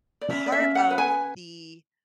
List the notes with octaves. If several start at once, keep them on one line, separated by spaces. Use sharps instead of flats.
D5
C#4 E5
D5
E5
C#4
F#5
B4
G#5